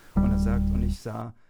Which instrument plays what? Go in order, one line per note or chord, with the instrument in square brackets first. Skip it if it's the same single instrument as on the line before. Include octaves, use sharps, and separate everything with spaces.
[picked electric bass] D1 G3